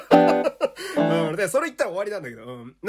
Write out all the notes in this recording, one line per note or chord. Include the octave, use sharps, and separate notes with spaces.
F3 B3 D4 G4
E3 A3 D4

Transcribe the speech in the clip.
うん。で、それ言ったら終わりなんだけど、うん。